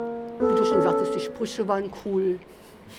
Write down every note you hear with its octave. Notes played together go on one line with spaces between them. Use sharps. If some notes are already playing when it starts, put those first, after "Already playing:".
Already playing: A#3
B3 A4
C#4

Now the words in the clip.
Wie du schon sagtest, die Sprüche waren cool.